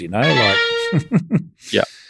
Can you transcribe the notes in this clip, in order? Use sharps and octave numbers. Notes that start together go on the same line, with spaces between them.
C#5
A5
E5
D5
A#4